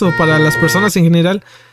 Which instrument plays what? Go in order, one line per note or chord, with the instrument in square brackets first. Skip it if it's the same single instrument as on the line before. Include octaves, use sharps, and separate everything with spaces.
[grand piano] A#2 [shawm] A#4
[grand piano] A#2
A#2